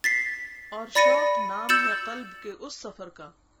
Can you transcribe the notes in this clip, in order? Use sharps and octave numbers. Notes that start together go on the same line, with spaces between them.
A6 B6 C7
D5 B5 A6 A#6 C#7 D#7
E6 G6 A6 C#7 E7 F#7